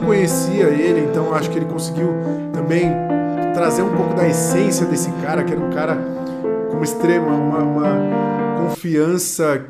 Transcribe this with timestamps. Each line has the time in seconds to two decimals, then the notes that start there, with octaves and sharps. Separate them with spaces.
0.02 E3
0.29 C4
0.58 A3
0.86 A3
1.14 E3
1.41 E3
1.70 E3
1.97 E3
2.26 D4
2.54 E3
2.82 F4
3.10 D4
3.37 F4
3.65 A#3
3.93 E3
4.21 E3
4.49 C4
4.77 F3
5.04 F3
5.33 F3
5.60 C4
5.88 C4
6.16 C4
6.44 A3
6.72 A#3
7.00 A#3
7.28 D3
7.55 D3
7.84 G3
8.12 A#3
8.39 A#3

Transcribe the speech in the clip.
conhecia ele, então acho que ele conseguiu também trazer um pouco da essência desse cara, que era um cara com uma extrema, uma, uma confiança